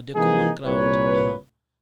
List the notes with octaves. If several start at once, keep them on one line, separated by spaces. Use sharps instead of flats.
C3 E3 G#3 A#3 D#4 G#4
C2 A#2 B4 C#5